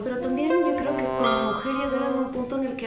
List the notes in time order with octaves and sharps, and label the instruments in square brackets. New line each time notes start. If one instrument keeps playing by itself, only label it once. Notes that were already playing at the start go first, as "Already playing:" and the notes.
[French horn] F4
[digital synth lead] C5
[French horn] C3
[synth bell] D6 D#6 F6
[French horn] B3